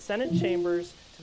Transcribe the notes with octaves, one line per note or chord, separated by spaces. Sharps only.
E4
F3
B2
F4